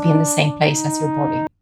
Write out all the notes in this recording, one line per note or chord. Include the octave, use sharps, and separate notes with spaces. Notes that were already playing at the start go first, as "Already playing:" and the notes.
Already playing: D4
D#4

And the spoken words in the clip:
be in the same place as your body.